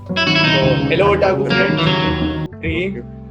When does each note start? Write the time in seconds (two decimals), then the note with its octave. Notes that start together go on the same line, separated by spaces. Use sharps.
0.09 F#3
0.17 E4
0.27 D#3 F#4
0.35 E4
0.44 B2 D#4
0.62 C#2
0.79 C#3
0.98 E2
1.15 G#3
1.33 C#3
1.50 F#3 A#3
1.69 D#3
1.79 E3
1.86 C#3 F#3
2.04 D#2
2.21 D#3